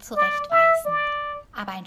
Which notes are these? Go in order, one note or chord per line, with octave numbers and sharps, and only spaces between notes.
D5
E5
D5